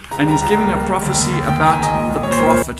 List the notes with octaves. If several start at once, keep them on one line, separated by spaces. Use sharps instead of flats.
C#2 A#5
G3 A#5
C#2
A#3
G3
A#3
D#2
D#2
D#2
D#2 G5
D#3 A#5
G#5
D#2 D#5
A#2
A#2
A#2 C#5
C5
A#2 A#4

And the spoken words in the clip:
and he's giving a prophecy about the prophet.